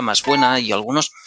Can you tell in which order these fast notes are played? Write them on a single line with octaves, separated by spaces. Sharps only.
B5 A5 C#6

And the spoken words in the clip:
más buena y algunos